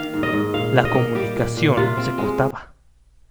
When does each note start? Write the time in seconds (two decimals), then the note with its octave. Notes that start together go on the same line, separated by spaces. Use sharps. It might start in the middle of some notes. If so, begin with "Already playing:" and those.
Already playing: D#3 A#3 F5
0.13 G#2
0.23 D#5
0.33 G#2
0.54 A#2 F5
0.75 A#2
0.85 D#5
0.94 A#3
1.15 G3 G4
1.36 A#2
1.56 A#2
1.77 C3 F4
1.97 C4
2.18 G#3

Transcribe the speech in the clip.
La comunicación se cortaba.